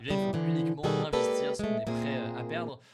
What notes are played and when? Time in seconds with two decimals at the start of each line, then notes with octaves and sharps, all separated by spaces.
0.08 E2 C#3 G3
0.33 D3 E3 F3
0.83 B2 D#3 G3 F#4 G#4 A4
1.13 G#3 A#3 G4 A4 B4 D5
1.59 G#3 A3
1.87 A#2 A#3 C4 G#4